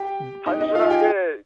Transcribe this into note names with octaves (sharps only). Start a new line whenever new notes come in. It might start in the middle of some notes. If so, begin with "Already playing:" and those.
Already playing: G4 G5
D#4 D#5
D#4 D#5
F4 F5
G#5
G4 G5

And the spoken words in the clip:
음. 단순하게